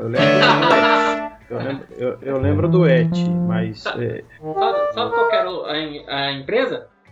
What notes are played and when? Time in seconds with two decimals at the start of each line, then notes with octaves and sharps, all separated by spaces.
0.15 D3 A3 D4 B4 C#5 E5
0.70 A3 D4 A#4 E5 A5
2.43 G2
2.63 E3
3.12 F3
4.42 D#3
4.56 G4
4.72 D5
4.92 A2
5.11 A#4
5.30 E5